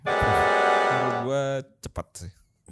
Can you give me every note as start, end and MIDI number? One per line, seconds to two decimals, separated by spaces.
0.07 1.22 42
0.07 1.22 55
0.07 1.22 56
0.07 1.22 59
0.07 1.22 74
0.07 1.22 78